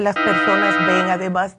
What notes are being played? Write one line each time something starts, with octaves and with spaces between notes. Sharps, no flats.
D#4 E4 B4 D#5 F5 G5